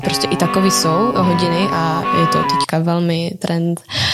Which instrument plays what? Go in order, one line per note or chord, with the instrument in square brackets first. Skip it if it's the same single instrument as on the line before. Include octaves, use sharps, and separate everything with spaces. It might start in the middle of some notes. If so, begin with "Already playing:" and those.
[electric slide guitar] C#3 [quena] G5
[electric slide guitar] G3 B3 [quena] C#6
[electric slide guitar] C#3 [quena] C#6
[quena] C#6
[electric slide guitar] G3 B3 [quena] B5
[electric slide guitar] C#3 [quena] C#6
[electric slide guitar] G3 B3 [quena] C#6
[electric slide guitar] C#3 [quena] B5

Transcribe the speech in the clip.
Prostě i takový jsou mm. hodiny a je to teďka velmi trend.